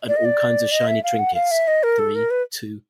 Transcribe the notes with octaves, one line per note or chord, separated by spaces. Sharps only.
D5
D#5
D5
D#5
E5
F5
F#5
F5
E5
D#5
A#4
A4
A#4
B4